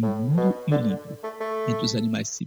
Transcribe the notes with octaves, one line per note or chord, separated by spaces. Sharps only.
A2
B2
D3
D3
A3
A3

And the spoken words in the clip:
imundo e o limpo, entre os animais que se